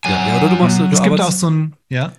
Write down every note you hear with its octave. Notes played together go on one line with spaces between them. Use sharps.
F#3 G#5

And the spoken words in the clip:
Ja, ja, oder du machst, Mhm. du es gibt auch arbeitest, so ein, ja.